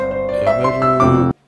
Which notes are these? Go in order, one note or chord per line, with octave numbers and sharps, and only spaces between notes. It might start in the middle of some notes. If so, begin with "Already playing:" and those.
Already playing: G1 G2 C4 C5
C5
D5
E5
C6
E6
F1 F2 D3 D6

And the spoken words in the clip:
辞める